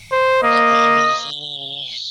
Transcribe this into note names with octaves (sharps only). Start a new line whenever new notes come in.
C5
A#3 D#5